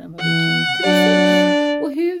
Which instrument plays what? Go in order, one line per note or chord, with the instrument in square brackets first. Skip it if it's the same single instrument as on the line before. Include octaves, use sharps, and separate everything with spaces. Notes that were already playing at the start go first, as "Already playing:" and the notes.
[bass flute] E3 [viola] F#5
[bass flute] F#3 [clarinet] D4 [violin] D5